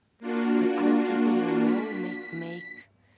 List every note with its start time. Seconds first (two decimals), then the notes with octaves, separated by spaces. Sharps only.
0.20 A#3 D4 F4 F#4
1.65 B6